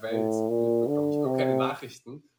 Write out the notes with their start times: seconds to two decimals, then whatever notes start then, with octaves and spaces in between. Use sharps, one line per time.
0.11 A2
0.49 A#2
0.87 D3
1.25 C3